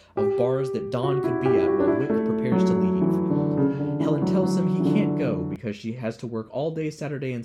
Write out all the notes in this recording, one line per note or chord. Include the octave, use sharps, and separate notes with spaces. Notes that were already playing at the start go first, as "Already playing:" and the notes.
G4
F#4
E4
G4
E4
F#4
D4
E4
A3
F#3
F#3
E3
D3
C#3
D3
E3
F#3
F#3
E3
D3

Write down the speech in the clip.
of bars that Don could be at while Wick prepares to leave. Helen tells him he can't go because she has to work all day Saturday and